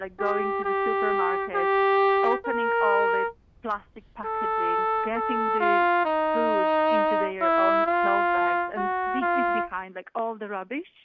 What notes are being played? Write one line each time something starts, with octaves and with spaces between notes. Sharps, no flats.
G4
G4
G4
A#4
A4
A4
F4
D#4
E4
F4
F#4
F4